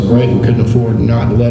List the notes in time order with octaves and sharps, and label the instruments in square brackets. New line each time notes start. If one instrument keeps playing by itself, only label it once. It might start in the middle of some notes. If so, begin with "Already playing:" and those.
[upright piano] A#3
A#2